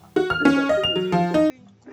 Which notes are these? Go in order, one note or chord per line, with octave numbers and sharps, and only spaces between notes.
F#4
F6
C#4
D#5
F7
F#3
F3
D#4